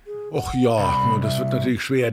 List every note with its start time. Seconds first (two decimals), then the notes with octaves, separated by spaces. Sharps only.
0.07 G#4
0.36 F#5
0.79 C2 B5
1.23 E5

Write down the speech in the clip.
Och ja, das wird natürlich schwer.